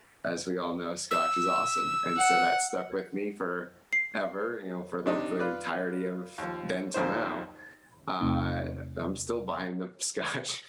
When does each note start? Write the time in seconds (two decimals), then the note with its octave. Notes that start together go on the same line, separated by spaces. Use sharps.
1.11 E6
2.17 F#5
3.93 C7
5.06 C3 D4 D#4
5.39 F4 B4 D5
6.38 D#2 F3
6.94 D#2 A#2 D#3 C5
8.21 E2 C3 A3 C4 D#4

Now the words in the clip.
as we all know, Scotch is awesome, and so that stuck with me for ever. You know, for the, the entirety of then till now. Uh, I'm still buying the Scotch.